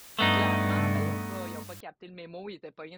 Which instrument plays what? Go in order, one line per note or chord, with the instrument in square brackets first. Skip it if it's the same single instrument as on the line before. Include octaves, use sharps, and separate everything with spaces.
[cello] G2 [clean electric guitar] A3 B3 D#4